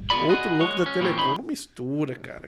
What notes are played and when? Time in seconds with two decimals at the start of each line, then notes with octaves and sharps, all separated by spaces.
0.10 B2 B3 F4 G#4 D5 B5
0.29 F#4 G#4 D#5
0.60 G#3 C#5
0.86 C#4
1.01 A#2 E3 F3 G#3 A3 C4
1.18 C#4 D#4 B5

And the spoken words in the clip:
outro louco da Telecom. Não mistura, cara.